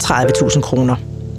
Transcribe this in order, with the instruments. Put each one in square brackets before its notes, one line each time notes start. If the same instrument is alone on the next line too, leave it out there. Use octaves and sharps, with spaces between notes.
[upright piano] A4 C5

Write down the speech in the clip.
30.000 kroner.